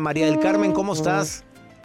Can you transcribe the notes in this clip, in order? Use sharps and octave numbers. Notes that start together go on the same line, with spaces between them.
D#4
D#3